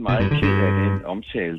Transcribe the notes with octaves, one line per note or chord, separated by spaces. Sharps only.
B2
G2
D3
G2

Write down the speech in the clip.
meget ked af den omtale,